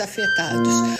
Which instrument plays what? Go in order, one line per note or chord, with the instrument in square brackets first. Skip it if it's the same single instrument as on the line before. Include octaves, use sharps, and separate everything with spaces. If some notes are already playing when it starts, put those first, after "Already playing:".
[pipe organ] G6
[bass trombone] A#2 [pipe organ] F4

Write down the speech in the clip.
afetados.